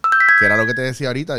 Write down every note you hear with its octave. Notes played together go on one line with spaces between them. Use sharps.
E6
G6
B6
G#6